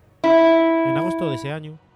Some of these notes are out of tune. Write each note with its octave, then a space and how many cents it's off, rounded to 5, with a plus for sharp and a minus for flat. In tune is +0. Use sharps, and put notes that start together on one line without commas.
E4 -5